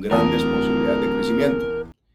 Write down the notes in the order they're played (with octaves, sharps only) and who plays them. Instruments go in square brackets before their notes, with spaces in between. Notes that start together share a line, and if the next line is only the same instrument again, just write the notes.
[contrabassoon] D1 [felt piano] E2 A5 D#6 [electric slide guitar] A#4